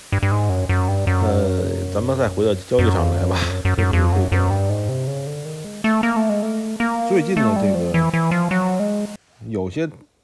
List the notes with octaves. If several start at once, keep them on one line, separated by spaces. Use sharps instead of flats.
G2
G2
G#2
F#2
F#2
G2
F#2
F#2
F2
F#2
F2
F#2
F#2
F#2
F2
F#2
F#2
G2
G#2
C3
C#3
D3
D#3
G#3
A3
A#3
A3
G#3
A3
A#3
A3
G3
F3
E3
E3
F3
F#3
G#3